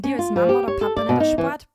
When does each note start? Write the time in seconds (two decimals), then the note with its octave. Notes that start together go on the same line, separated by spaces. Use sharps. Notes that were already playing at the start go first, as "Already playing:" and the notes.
0.04 C#4
0.19 F4
0.36 F3
0.49 G4
0.68 C#5
0.81 A4
0.96 D5
1.09 B2
1.20 D#4
1.38 E3